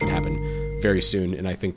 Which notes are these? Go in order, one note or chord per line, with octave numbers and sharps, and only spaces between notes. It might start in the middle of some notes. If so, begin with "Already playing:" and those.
G#1 G#2 D3 A#4 C7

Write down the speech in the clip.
could happen very soon, and I think